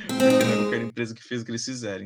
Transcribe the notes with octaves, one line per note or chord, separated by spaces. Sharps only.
C4
C4
D#4
G#3